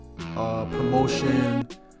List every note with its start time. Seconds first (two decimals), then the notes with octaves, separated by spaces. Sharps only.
0.19 E2
0.72 A#1 G#4
1.07 C#4